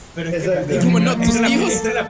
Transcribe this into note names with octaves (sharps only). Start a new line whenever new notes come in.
F3
A#3
A4